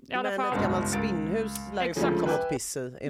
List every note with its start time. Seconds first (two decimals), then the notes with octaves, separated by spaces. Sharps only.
0.52 F#1 C2 G#2 B2
0.92 C#2 A#4 A6 D7
1.95 D2 C#3 F3 G#3 A3 C#4
2.26 B4 E5 G5 G#5 D6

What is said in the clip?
I alla Men fall, ett gammalt spinnhus lär ju folk ha mått piss i i